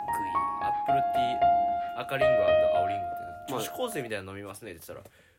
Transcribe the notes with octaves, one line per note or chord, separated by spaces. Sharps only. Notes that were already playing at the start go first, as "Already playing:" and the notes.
Already playing: G#5
A#5
C#6
G#5
F5
F5
F5
D#5
D#5
F5